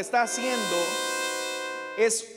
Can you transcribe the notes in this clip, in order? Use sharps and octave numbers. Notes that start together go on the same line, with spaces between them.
D#4 F#4 B4 C5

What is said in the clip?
está haciendo es